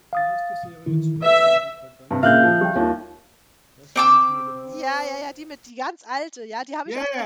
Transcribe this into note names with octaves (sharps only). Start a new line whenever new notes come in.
F5 D#6 A6
D#3 E3 E4
B4 E5
G2 C3
A#2 C#3 D4 E5 F5 F#6 G6
F3
G3 G4 G5
D#2 D#4 F4 C#5
C4 D6 E6